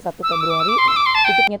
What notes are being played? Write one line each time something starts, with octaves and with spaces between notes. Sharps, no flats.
E6
D6
E6
D6
E6
D6
C6
E6
D6
C6
A5
G5